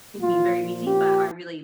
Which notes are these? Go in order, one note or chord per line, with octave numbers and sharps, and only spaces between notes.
A#2 F3 F4
G4